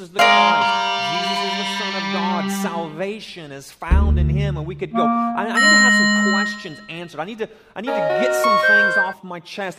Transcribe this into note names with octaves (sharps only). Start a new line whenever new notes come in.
G#3 A#4 D5 F5
G3
D2
A#3
G#3 E6 A#6
C#4 A#4 D#5
F#4
C#6
C5 G6